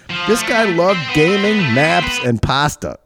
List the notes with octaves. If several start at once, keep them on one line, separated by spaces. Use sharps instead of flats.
F3
A3
B3
A3
C4
B3
C4
B3
A3
B3
C4
B3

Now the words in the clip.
This guy loved gaming, naps, and pasta.